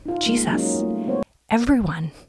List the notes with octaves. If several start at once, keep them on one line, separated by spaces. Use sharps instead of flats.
D#4 F4
G#3 A#3
F#3 C#4 D#4
A3 F4
G#3 B3 C5 C#5